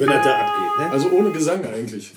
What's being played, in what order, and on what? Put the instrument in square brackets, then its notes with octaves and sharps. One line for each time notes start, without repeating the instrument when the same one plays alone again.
[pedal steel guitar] G#4